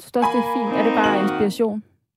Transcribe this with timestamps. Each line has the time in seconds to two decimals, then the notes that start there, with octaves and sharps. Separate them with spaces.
0.22 A#3 G#5 B5
0.68 C4 D#4
1.04 D#3 F#4 F#7